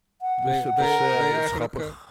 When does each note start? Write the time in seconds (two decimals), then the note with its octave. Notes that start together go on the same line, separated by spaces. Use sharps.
0.22 F#5
0.80 A#4